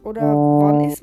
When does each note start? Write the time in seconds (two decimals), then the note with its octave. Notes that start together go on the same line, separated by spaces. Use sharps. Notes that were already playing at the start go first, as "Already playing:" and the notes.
0.21 D3